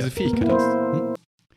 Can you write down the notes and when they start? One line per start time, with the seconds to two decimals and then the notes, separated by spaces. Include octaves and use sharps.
0.17 A#4
0.25 B3
0.33 A#3
0.41 E4
0.49 C5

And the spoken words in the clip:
diese Fähigkeit hast. Hm?